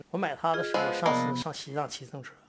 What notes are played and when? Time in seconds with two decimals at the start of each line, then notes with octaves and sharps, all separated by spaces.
0.54 F4 G#4 D#5
0.74 F3 G#3 B3 F5 E6 F#6
1.06 C3 F3 A#3 B3 D4 D#5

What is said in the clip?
我买它的时候，上次上西藏骑自行车